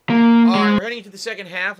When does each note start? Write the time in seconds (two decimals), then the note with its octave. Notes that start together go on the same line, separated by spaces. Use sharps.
0.10 A#3
0.55 G#3